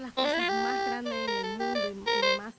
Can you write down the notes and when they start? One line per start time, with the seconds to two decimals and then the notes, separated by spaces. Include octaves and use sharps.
0.18 C4
0.25 D4
0.33 E4
0.40 F4
0.49 G4
1.06 D5
1.12 C5
1.27 A#4
1.43 A4
1.60 G4
1.75 D5
2.07 A#4
2.23 C5